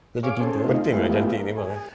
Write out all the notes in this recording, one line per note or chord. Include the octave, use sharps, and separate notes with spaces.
G#4 C#5 F5 D6
C#4 G#4 A4 C5
A3 C4 D#4 F4
G#3 A3 B3 E4 F4 G4
A#3
G#4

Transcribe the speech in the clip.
jatuh cinta. Penting lah cantik ni bang. eh.